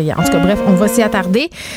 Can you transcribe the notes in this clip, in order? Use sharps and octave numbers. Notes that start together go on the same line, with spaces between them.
C#4 F5
A#3 C5